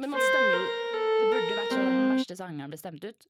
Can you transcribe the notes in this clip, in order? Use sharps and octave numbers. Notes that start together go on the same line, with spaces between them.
C5
A#4
A4
A#4
C4